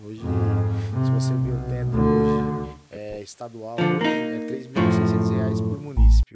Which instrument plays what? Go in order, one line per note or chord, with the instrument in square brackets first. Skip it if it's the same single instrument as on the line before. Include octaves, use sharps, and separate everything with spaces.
[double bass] F2 G#2
C3
B1 B2
D2 D3
[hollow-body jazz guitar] D3 F3
A#3 D#4
F#2 A2 F3
[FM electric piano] A1